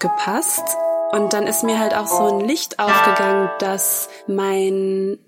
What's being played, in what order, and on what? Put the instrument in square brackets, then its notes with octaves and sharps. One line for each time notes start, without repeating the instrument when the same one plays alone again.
[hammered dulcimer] G#4
E4
C#6
E4
F3
[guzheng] E4 G4 A4 D5 E5 F5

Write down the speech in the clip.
gepasst. Und dann ist mir halt auch so ein Licht aufgegangen, dass mein